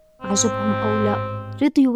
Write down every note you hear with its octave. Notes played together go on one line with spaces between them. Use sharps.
A1 G#2 C4